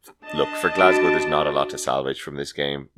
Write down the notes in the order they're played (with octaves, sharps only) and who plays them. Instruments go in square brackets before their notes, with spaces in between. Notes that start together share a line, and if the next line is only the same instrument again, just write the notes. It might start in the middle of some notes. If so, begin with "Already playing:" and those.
[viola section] D4 D#5 A5
[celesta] F#4 D7